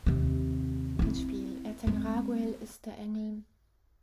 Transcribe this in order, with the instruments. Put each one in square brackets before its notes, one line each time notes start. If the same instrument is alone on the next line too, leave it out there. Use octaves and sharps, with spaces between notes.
[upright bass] D#2 C3
C4 E4
G#3 C4